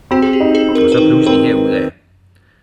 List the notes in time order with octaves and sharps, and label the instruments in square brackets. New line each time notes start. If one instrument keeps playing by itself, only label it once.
[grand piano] C4 [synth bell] F#4
[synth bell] G#4
G4
[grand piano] D#4
[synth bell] G#4
[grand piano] C4
[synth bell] A#4
B4
[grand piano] D#3 [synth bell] A#4
[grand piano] C4 [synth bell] A#4